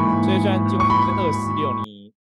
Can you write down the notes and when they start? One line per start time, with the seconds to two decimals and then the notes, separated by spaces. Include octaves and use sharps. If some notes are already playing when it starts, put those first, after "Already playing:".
Already playing: G#2 E3 A#3 B5 C#6
0.80 C#6
0.90 B5